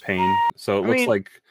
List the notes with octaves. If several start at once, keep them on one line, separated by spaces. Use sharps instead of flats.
A#5